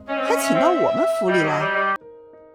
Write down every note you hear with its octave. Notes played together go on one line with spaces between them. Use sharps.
C#4 D#5
C4
C#4
C#4 E5
C4
G3 D#5
F#3
G3
G3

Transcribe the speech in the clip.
还请到我们府里来？”